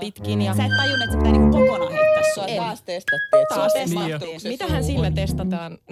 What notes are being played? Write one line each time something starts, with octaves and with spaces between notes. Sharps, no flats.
G#2
G6
D2
C5
D#5
G#6
D#5
E1 D#2
A#1 D#2 D#3 A#3
D1 D2 F3 B3
F#3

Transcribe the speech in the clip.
pitkin. Ja Sä et tajunnut, että se pitää niinku kokonaan heittää Sua suuhun. taas testattiin, että Taas testattiin. Mitähän suuhun. sillä testataan?